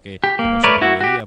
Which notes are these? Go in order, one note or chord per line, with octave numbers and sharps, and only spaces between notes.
G4
A#3
A3 A#4 B4 C#5 D5
E4 F#4
F#4 G4